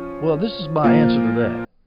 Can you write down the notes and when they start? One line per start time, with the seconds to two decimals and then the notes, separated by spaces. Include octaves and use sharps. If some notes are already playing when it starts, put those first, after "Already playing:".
Already playing: F3 C#4
0.83 A#2 F3 A#3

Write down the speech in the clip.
Well, this is my answer to that.